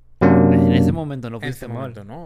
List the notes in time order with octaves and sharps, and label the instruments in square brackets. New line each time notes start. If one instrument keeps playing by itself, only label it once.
[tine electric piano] F#2 C3 F#3 A#3 D4